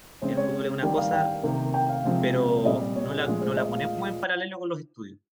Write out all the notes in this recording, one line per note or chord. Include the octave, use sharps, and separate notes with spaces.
C#3 G#3 C4 C5
C#5
D#3 G3 A#3 G5
F5
G5
C3 D#3 A#3
G5
F5
C3 F3 G#3 C4
A#2 G3 C4 D#5
C#5
G#4
A#2 F3 G#3 G#4
C5
D#5
F5